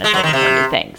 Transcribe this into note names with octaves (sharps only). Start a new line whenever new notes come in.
G#3
F#3
D#3
C3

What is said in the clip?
It's like a whole new thing.